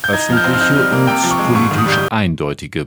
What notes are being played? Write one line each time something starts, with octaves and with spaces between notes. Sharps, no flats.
G6
D#4 G#6
F3 F6
G6
C4
F6
D#4 G6
F6
G3
A#3
C3 G5
F3
C#6
G#3
G#2 C#6
D#3
D#6
G3
G6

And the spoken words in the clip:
öffentliche und politisch eindeutige